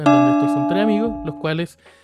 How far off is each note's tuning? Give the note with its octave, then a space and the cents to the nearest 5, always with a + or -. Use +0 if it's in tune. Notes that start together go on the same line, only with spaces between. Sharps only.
D4 +0 E5 +45 G#5 +35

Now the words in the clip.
en donde estos son tres amigos, los cuales